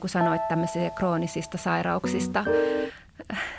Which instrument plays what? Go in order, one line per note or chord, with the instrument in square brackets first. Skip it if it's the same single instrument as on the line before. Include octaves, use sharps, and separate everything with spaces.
[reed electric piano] E5 A5
F#2 F#3 B3
[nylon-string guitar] C4 A4 A#4 [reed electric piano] D#4 D5 G6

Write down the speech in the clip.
kuin sanoit tämmöisistä kroonisista sairauksista äh,